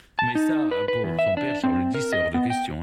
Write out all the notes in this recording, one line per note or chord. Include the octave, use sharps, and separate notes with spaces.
A5
D#4
B4
B4
E2
E5
D4
C4
A#4
D#5
B3
G5